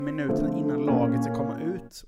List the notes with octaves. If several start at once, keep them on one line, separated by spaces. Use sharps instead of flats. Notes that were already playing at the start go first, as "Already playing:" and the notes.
Already playing: C4
D3 F3 A3 C4
A#2 A#3 C#4